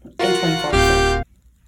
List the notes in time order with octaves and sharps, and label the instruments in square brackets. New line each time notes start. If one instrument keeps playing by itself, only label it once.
[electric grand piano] F4 F#4 A#4 [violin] F#5
[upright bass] D1 [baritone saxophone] G4 [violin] F5 G6